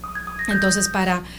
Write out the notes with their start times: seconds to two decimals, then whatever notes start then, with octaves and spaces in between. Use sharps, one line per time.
0.04 D#6
0.15 G#6
0.27 D#6
0.39 A#6
0.51 G6